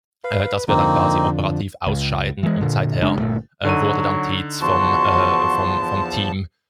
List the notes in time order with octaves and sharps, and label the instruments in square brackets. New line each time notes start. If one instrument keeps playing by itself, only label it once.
[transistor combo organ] B4 [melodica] F5
[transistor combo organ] F2 D3 [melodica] A#3 C4 D#4
[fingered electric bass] C#2
E3 G#3
A#2 D3
F1 C#3 G#3 D4
G1 D#2 A#2 A3
[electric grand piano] D3 D#4 D#7 [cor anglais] F#3
[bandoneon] E2 F3 A5 [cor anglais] F#4 [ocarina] C6